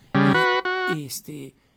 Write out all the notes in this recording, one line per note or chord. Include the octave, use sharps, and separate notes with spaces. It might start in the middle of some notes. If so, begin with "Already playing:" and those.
C#3 G3
F#4 B4
F#4